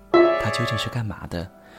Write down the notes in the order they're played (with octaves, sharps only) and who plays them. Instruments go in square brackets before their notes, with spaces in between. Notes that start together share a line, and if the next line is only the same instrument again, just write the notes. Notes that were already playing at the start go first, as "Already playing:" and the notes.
[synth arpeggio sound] F4 [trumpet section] G#4 C#5 D5 [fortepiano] E5